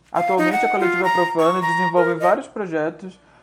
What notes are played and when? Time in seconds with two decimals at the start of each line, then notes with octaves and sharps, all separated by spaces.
0.16 F5
0.38 D#4
0.52 F#5
0.80 F4
1.04 A#5
1.39 C#6
1.62 A#5
1.97 A#4
2.20 D#5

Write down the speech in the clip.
Atualmente, a coletiva Profana desenvolve vários projetos